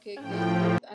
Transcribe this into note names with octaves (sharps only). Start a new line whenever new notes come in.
A2 F3 G5